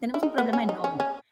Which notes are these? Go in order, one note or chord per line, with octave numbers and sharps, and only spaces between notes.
E4
D#4
B3
C#4
D#4
C#4
C#4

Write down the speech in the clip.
Tenemos un problema enorme